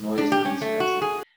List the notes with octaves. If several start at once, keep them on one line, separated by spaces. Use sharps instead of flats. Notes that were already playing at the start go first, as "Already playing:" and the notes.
D4
G4
C#4
A3
F#4
G#4